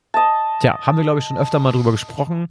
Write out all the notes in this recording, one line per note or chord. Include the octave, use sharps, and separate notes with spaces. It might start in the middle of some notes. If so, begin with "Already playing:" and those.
D#5 A5